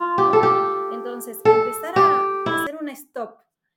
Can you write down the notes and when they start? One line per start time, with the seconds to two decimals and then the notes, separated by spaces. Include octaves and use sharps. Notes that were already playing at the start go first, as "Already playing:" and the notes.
Already playing: F4
0.18 G4
0.33 A4
0.43 G4
1.45 A4
1.96 G4
2.46 E4